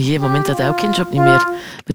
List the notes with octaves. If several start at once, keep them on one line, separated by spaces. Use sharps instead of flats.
G4
F4
F4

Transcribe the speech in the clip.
gegeven moment had hij ook geen job niet meer met